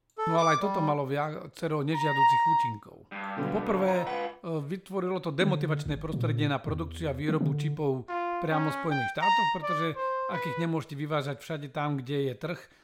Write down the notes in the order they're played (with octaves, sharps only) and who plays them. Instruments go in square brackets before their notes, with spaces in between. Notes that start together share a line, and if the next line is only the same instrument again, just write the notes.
[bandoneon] A4
D6
G3
[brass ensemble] A#5
[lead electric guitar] G2
[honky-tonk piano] B2 D3 F#3
[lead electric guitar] F2
[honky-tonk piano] A#5
[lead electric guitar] F4 B4 [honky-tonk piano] F#5
[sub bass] D3
G#1
A#2
E2
D#3
D3
[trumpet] F4
C#4
G5
A#5
D5
C5
B4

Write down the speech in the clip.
No ale aj toto malo viacero nežiaducich účinkov. Poprvé, vytvorilo to demotivačné prostredie na produkciu a výrobu čipov priamo v Spojených štátoch, pretože ak ich nemôžete vyvážať všade tam, kde je trh,